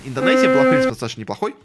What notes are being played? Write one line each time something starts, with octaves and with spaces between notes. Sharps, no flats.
C4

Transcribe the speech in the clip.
Индонезия была, в принципе, достаточно неплохой.